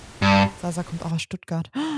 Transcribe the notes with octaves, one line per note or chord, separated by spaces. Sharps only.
G2